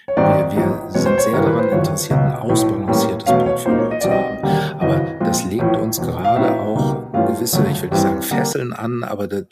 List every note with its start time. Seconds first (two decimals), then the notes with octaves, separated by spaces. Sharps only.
0.08 C#5
0.17 G#1 G#2 D#3 G3 C4 D5
0.56 A1 G#2 F3
0.94 E2 B2 G#3 C#4 C#5
1.06 C5
1.18 C#5
1.33 G#1 G2 E3 A#4
1.46 B4
1.59 C5
1.72 G#1 G2 D3 F3 C#5
2.10 C#2 B2 F#3
2.49 B1 A2 E3 A3
2.88 A2 E3 G3 A#3 C#4
3.26 E2 B2 F#3 A3 C#4 F5
3.46 C#5
3.65 A#2 F#3 A#3 D#4 C5
3.78 C#5
3.91 D#5
4.01 B1 B2 G3 C4 D5
4.11 D#5
4.43 E1 D#2 D3 G3 A#3
4.81 G#1 F#2 C#3 E3 D#5
5.20 A#2 F3 G#3 C4 F4
5.59 A1 A2 F3
5.98 E1 E2 B2
6.24 F5
6.36 A2 F#3 B3 D#4 E5
6.75 C#2 B2 G3 A#3 D#4
7.14 G2 E3 A3 C#4 F4 F5
7.53 G1 F#2 C#3 F#3 A3
7.91 A1 G2 E3 G3 C4
8.31 D3 G3 A#3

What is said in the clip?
wir, wir sind sehr daran interessiert, ein ausbalanciertes Portfolio zu haben. Aber das legt uns gerade auch gewisse, ich will nicht sagen Fesseln an, aber das,